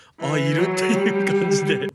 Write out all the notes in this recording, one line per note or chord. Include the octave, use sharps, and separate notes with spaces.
E3
F#3
G3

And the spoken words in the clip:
うん、あいるっていう感じで。